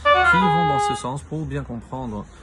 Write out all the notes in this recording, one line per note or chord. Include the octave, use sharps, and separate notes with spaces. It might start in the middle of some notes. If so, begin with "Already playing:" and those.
D5
F#4
F4
B4
G#4